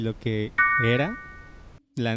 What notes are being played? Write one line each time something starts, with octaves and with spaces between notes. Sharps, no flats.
D6 F#6 A#6 C#7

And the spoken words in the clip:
lo que era, la